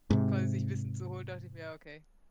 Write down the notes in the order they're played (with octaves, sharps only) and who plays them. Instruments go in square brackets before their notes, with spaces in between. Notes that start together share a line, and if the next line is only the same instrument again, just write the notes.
[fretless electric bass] G#2 C3